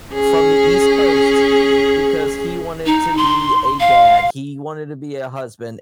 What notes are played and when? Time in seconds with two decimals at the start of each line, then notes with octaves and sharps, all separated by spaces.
0.14 C#4 G#4
2.86 D#4
3.17 C6
3.80 F5